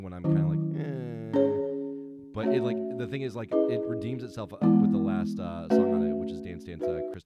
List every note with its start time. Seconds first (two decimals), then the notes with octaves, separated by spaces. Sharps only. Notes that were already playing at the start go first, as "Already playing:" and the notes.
0.24 D#3 F#3 C#4 E4
1.34 C#4 G#4 C#5
2.43 A3 C#4 F#4 C#5 E5
3.52 C#4 E4 G#4 B4 D#5
4.62 E3 G#3 B3 E4
5.70 A3 C#4 F#4 B4 E5
6.80 D#4 F#4 B4 E5